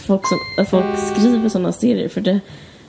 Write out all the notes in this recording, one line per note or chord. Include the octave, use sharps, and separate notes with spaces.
C6 C7
G#3 F#4 G4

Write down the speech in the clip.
folk, som, att folk skriver såna serier för det,